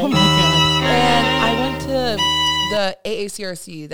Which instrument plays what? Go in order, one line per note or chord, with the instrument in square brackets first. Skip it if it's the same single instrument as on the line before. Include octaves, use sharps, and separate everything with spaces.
[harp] D#2 [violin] B5 E6
[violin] C4 A#4 [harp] C#5 G#6
[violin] B5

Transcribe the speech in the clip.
Oh my god. And I went to the AACRC, the mm-hmm.